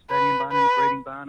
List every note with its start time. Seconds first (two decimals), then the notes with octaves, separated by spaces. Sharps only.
0.11 B4
0.52 B4